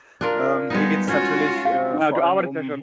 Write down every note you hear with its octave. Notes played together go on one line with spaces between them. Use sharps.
D4 F4 A#4
G3 G#3 B3 D#4
C#4 F4 F#4
F5